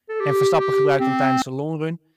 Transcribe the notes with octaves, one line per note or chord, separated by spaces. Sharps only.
A4
G4
G4
C4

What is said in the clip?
en Verstappen gebruikt hem tijdens de longrun.